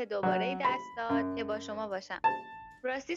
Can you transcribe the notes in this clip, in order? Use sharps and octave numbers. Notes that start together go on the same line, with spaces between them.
F#3
B5
F#2
A5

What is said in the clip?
دوباره دست داد که با شما باشم. راستی